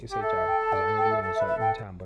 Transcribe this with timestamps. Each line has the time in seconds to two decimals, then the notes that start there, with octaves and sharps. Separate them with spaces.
0.11 G4
0.21 A4 E5
0.34 E5
0.47 G5
0.60 A5
0.72 D5
0.97 G5
1.10 E5
1.22 A4 A5
1.35 E5
1.40 B4
1.47 E5
1.56 A4 G5